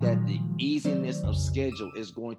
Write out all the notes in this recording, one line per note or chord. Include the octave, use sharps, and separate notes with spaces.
A#2 D#3 F3 F#3 G#3
D#3 F#3 A3 C4 C5 D5
B1 F2 C#3
D6 E6 D#7 E7